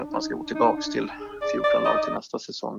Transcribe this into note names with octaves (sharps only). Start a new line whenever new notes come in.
D4
D#4
D4
D#4
D4
G#4
D5
D5
D#5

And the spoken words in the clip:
att man ska gå tillbaks till 14 lag till nästa säsong.